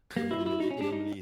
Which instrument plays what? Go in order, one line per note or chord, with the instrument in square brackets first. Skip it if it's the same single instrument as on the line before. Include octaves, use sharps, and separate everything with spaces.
[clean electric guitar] A#3 [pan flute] G4
[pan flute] F#4
[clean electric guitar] E4
[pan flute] F4
[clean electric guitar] E4 [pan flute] F#4 G4
[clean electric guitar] D#4 [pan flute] F#4
[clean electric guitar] C#4
[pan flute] G#4
[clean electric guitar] D4 [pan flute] G4
[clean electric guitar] D#4